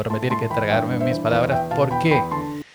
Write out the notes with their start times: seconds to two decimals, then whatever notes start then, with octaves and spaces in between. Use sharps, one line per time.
0.10 A2 A5 C6
0.30 A2 A5 C6
0.50 E3 G5 B5
0.70 G2 E5 G5
0.91 G2
1.00 C5 E5
1.11 E3
1.31 E2 D5 F5
1.51 E2 E5 G5
1.71 B2 F5 A5
1.90 E2 G5 B5
2.11 E2 G5 B5
2.31 D3 A5 C6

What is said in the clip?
a repetir, que tragarme mis palabras. ¿Por qué?